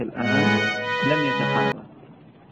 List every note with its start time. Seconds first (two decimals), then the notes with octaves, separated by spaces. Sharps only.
0.18 A2 G#3 B3 D#5 F#5
0.73 B4 D#5
1.29 C#3 G#3 C#4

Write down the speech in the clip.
الآن لم يتحرك.